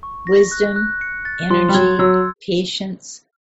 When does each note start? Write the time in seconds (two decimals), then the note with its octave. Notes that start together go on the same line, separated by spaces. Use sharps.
0.03 C#6
0.27 A#6
0.51 F#6
0.76 F#6
1.01 C#7
1.25 A6
1.50 F3 C6
1.69 G3
1.74 F#3 G#6
1.99 F#3 E6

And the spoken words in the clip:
wisdom, energy, patience,